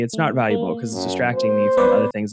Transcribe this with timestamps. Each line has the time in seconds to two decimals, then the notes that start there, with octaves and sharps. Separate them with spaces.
0.13 A3
0.50 A#3
0.93 F#2
1.34 C5
1.77 B3 B4 D5